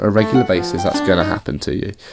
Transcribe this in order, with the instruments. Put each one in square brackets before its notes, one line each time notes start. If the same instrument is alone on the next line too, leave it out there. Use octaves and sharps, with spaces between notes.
[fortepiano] A3
F#5
F3
G5
D4
D#4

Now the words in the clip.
on a regular basis, that's going to happen to you.